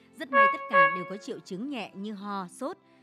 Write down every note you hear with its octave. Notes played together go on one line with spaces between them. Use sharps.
C#5
C#5